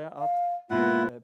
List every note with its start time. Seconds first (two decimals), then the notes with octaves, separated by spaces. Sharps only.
0.18 F5
0.70 G#2 B2 A#3 E4 F4 F#5